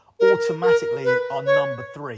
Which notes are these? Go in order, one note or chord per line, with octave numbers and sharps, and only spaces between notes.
A#4
A#4
B4
C#5